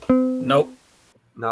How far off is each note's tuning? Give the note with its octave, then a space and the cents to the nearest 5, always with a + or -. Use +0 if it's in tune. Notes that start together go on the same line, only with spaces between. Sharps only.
C4 -35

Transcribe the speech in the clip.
Nope. No.